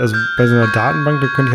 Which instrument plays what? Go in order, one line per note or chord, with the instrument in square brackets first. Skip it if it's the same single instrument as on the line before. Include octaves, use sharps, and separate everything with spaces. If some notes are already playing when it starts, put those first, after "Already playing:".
Already playing: [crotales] F#6
F6 G6
F6 G#6
C#6 G#6
C#6
C#6
G#6
C#6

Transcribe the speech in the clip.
also bei so einer Datenbank, da könnte ich